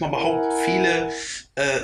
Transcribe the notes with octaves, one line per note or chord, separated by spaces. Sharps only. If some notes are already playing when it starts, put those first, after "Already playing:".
E4 A#4 F#5 G#5